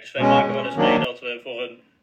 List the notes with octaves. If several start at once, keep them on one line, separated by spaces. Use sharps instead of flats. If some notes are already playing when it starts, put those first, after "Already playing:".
B2 G#3 C#4
D#3 F#3 A#3 D4